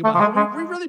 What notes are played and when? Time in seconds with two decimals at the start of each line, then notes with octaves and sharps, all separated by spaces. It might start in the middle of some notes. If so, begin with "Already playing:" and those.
0.04 A3
0.14 F3
0.20 G#3
0.36 G#3